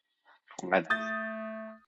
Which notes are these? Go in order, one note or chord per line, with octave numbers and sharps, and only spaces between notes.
A3 D#6 G6 A6